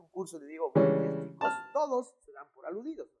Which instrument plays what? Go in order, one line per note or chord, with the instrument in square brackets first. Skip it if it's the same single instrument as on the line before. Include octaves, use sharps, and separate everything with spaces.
[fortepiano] C#3 E3 G3 G#3 C#4 D4
A5 F6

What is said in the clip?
a un curso y le digo buenos días chicos, todos se dan por aludidos, ¿no